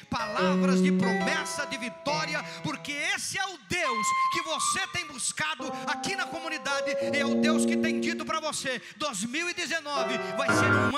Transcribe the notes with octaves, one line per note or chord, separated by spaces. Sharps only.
D#5
F#3
G4
E4
E3
C6
C#6
D6
C4
C#5
A#2
F#3 G4 E5
E2 G#2 B2 F6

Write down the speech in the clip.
palavras de promessa de vitória, porque esse é o Deus que você tem buscado aqui na comunidade e é o Deus que tem dito para você: 2019 vai ser um